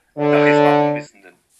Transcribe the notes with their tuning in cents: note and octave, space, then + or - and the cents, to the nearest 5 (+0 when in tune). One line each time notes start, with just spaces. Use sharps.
D3 +0 C#5 +0